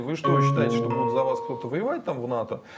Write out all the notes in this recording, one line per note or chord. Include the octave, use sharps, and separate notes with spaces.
C#3 C#5 C#6
A#2
A#4 A#5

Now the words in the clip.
Вы что, считаете, что будут за вас кто-то воевать там в НАТО?